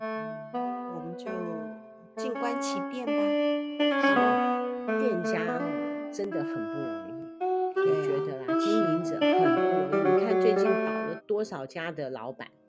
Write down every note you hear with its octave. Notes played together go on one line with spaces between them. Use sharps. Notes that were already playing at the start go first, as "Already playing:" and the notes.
Already playing: A3
B3
A3
A3
C#4
D4
D4
C#4
C#4
B3
A3
A3
A3
B3
D4
E4
F#4
G4
E4
D4
F#4
E4
F#3
G3
F#3
G3
F#3
G3
A3